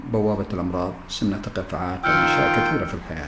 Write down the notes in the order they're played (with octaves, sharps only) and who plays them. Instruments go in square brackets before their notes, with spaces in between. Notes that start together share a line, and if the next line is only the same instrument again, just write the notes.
[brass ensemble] D#3 F4 [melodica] G5 [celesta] E6 F6 C#7